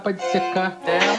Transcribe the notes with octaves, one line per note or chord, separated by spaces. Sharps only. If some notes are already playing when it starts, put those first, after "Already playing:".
F4 C5 F#5
C#4 F4 A#4